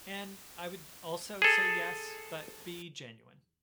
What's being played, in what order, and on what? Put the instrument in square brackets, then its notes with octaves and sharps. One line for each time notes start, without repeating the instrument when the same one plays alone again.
[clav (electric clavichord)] G#4 A4